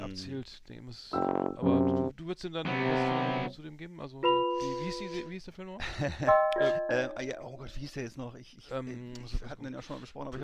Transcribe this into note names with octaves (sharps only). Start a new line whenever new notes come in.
F#1 G5 E6
F#2 C3
C3 F#3 B3
F4 B4 B5 F7
D#5 G5 C6 E6
F4 D5 D#5
D#4 C#5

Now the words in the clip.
abzielt. Ich, es- aber du, du würdest ihm dann, was für eine Note würdest du dem geben? Also der, wie, wie hieß die, wie hieß der Film noch? äh, Ähm, ah, ja, oh Gott, wie hieß der jetzt noch? Ich, ich, Ähm, ich muss ich wir hatten den ja schon mal besprochen, aber ich